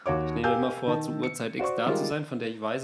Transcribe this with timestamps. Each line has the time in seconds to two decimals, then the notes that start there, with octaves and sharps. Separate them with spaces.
0.06 D#2 F#4 C#5 D6
0.44 G4 A#4 F5 G#5 E6 G6
0.87 D#3 A5
1.23 C#7
1.59 F#4 C5 D5 C#6
1.86 D#3 G3 G#3 F4 A#4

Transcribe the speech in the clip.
Ich nehme mir immer vor, zu Uhrzeit X da zu sein, von der ich weiß,